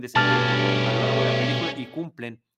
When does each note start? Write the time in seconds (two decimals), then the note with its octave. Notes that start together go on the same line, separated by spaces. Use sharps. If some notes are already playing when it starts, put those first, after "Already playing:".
0.16 G2 B2 A3 C#4 D5 A5 F6 A6